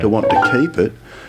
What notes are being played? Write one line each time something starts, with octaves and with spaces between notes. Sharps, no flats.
C#5
A5
G5
F6